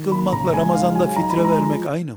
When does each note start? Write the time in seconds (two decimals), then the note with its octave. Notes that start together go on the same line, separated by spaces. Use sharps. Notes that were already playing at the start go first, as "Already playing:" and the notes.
Already playing: D#3
0.11 A#3 B5
0.33 C#3 A#5
0.54 G#3 G#5
0.74 D#4 F5
0.95 F#3 G#5
1.16 D#4 A#5
1.30 B5
1.37 G#3
1.45 A#5
1.58 F3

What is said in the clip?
kılmakla Ramazan'da fitre vermek aynı